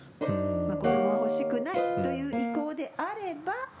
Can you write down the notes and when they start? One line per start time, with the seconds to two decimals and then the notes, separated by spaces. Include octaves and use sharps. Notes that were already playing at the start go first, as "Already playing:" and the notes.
0.21 D4 D#4 C5 D5
0.84 D#3 A#3 G4 C#5 F#5
1.74 F4 B4 C5 D#5
2.33 A#3